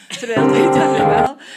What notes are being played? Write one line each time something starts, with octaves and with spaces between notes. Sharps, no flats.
D3 G3 C4 G4 A#4
D#2 D#3 G#3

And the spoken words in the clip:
Terwijl dat je dat nu wel